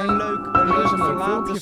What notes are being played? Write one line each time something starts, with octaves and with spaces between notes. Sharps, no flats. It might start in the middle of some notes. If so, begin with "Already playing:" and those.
Already playing: D6
E6
E6
C#6
C#6
C#6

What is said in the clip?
een leuk, een leuk verlaten filmpje van.